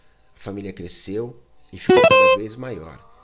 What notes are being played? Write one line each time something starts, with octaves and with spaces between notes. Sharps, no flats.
F#4
B4
E5
C5